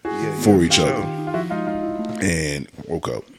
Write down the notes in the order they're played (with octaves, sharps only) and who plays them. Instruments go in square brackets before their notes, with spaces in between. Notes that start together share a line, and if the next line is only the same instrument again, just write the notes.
[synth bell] E4 [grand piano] F#4 G#4
[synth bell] D#3
B3
D#3
[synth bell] C4 [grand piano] F4 G4
[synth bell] D#4
D#3
D#4
[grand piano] F4
[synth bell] F3 [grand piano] E4 F#4
[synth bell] G#3 [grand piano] D#4 F4
[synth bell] G#3 [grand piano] D#4 F4
[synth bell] E4
A3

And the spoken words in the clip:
for each other, and woke up